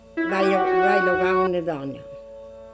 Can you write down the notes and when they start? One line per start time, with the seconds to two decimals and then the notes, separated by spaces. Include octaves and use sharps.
0.17 E4
0.29 F#4
0.42 G4
0.55 F#4
0.67 F#4